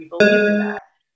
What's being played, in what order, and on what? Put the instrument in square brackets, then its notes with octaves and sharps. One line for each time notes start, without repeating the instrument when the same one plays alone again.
[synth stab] G#3